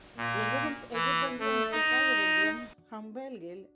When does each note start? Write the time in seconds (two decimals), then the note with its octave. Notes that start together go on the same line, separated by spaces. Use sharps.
0.17 A#2
0.93 E3
1.40 A3
1.72 D#4